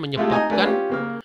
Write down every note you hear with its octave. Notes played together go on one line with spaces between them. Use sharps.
G#3 A3 E4 F4 G4 A4
D#4 D#5 G#5 A#5
A3 D4 A#4 B4 G#5
C#4 F4 G4
C#3 A#3 F6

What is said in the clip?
menyebabkan